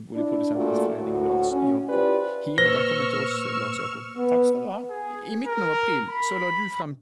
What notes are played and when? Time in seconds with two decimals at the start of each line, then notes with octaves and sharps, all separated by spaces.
0.15 D4 E4
0.55 A#2 A3 A#3 D4 F4 F#4
1.00 D2 A2 F#4
1.51 C#4
1.89 E4 F4 G4 B4 C5 D5
2.58 A#2 B4 C5 C#6 E6 F6 A#6 G7
4.17 B3
4.89 G#4
5.45 A#4
6.07 B5